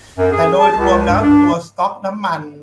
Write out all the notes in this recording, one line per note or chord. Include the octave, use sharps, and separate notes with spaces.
F#2
G#4
A5
C#2
G2
D4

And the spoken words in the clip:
แต่โดยรวมแล้วตัวสต็อกน้ำมัน